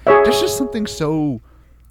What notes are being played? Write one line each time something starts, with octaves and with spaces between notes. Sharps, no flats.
G#4 C#5 E5